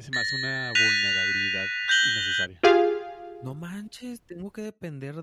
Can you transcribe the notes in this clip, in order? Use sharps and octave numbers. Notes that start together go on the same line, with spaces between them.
A6 A#6
F#6 G6 A#6 B6 D#7 F7
F#6 G6 A#6 F#7 G7
F4 G4 G#4 F5